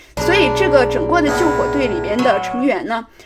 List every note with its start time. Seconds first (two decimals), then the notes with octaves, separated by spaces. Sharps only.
0.17 B1 D4 G#4 A#5 B5
1.27 A2 B3 E4
2.19 F#3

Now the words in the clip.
所以这个整个的救火队里边的成员呢，